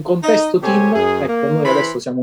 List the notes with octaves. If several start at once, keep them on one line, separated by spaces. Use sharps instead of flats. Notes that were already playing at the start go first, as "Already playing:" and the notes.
D#4 D#5
C3 C4 G4 A4 C#5 G#5
F#2 G#4
A#3
E3 B4 C5 B5